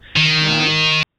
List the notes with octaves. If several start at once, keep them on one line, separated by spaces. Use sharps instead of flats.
D#3